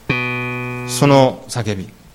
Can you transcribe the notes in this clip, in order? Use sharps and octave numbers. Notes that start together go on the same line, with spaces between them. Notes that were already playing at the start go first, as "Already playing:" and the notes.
B2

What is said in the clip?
その叫び